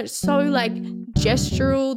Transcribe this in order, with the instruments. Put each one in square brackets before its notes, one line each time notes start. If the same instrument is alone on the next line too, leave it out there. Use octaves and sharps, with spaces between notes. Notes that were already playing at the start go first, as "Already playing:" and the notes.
[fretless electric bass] F#3 A#3
C2 A2 D3 F#3
E2 G#2 B2 F#3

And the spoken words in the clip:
It's so like gestural.